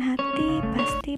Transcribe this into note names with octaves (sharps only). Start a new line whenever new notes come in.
C#4 C#5
C#4
C#3
A3
D4 C#5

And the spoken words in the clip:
hati pasti